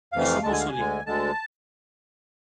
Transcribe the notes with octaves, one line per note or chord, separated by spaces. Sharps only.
F2 C3 E3 A3 F5
D2 D3 G#3 A5
G#5
F5
G#5
D2 D3 G#3
D2 D3 G#3 A5